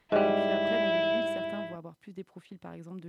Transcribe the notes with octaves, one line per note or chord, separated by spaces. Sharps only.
G#2 G3 E4